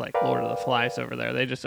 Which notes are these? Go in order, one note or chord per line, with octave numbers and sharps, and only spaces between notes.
A#4 B4 D5 F5 G5